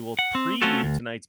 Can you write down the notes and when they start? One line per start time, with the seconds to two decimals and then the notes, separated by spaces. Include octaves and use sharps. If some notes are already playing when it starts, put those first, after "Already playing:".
0.19 F#5
0.35 C4
0.62 A3 C4 C#4 F4 F#4 A4
0.83 D2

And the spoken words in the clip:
will preview tonight's